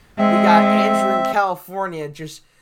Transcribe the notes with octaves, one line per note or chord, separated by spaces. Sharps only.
G#3 C4 E5